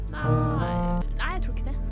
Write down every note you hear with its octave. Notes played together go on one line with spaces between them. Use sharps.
A#2 D#3
F3